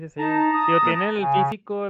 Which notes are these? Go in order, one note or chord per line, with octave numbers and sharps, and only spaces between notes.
D#4 A5 A#5
D#6
C#3 G#5